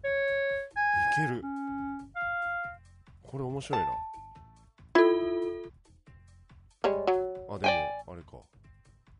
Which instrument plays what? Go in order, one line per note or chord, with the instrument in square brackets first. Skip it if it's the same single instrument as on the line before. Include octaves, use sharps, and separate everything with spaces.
[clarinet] C#5
G#5
C#4
F5
[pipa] A5
[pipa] E4 [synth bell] F4 A4
[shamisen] G3 G#3 C#5
F#3
[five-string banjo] D5 G5 G#5